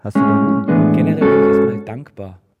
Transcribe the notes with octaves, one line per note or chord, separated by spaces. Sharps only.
A2 G#3 C#4
A2 E3 G#3 B3 D4
G#2 G#3 C#4 F#4 A4